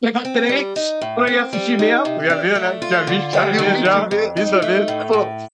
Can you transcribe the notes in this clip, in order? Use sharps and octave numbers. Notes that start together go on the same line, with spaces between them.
C4
G3
D#4
A2
C4
G3
D#4
C3
D4
A3
F4
D3
G3
D#3
F2
F2
D#4
A3
A2
A2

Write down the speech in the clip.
pegar três pra eu ir assistir mesmo. Já viu, né? Já vi, Já 20 vezes. 20 vezes. Falou,